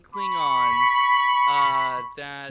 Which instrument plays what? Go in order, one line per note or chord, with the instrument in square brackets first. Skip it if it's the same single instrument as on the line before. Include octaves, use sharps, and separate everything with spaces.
[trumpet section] B5 C#6